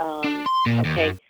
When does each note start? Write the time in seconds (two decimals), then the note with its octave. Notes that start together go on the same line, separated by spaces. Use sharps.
0.24 D4
0.46 C6
0.66 A#2
0.85 D#2
0.98 F#2